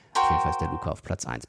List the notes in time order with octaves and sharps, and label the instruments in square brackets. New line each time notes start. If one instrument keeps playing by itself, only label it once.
[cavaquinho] F#4 A#4 C5 G5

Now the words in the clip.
Auf jeden Fall ist der Luca auf Platz 1.